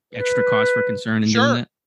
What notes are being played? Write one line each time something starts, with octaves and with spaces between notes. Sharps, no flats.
B4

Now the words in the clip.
Extra cause for concern in sure, doing that?